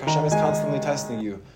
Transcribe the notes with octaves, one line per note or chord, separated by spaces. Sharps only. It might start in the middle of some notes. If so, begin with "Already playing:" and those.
D#3 A#5
G#3 G#5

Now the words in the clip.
Hashem is constantly testing you.